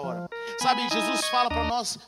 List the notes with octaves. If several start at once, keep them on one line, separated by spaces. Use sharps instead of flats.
F3
A#4
B3 G#5 B5
D#4 E4 D#5 G#5
D#5 C#6 G#6
D#2 D4 D#5 A#5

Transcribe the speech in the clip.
hora. Sabe, Jesus fala para nós